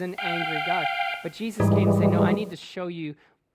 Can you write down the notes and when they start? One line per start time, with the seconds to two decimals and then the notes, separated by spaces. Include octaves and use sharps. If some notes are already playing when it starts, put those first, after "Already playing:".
0.18 F5 G5
1.60 G#2 E3 G3 G#3